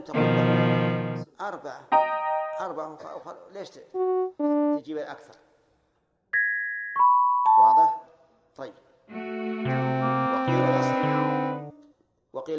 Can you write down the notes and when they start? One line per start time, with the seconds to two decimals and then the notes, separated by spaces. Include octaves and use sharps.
0.14 B2 D#3 F3
1.92 D#5 G5 A#5
3.95 F#4
4.40 D4
6.33 G#6 A#6 B6
6.96 B5 C#6
7.46 A5
9.09 A3 F#4
9.65 C3 C4
10.02 A#3
10.47 C3 D4 D#4 B4
11.03 D3